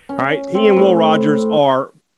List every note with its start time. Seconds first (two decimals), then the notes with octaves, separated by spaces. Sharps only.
0.09 C#4
0.55 C4
0.77 A2